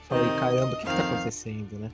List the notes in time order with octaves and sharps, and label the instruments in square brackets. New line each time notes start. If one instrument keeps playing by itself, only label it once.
[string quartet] C3 D#3 C4 D#5
F2 D#3 C4 F5